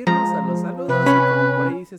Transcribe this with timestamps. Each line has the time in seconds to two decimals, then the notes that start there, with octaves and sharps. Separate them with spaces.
0.07 F3 G#3 A#5
0.88 C3 B4
1.06 C#4 B5